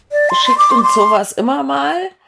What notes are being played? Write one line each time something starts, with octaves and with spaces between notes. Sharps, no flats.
D5
C6
C6
D6
C6
D6
C6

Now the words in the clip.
schickt uns sowas immer mal,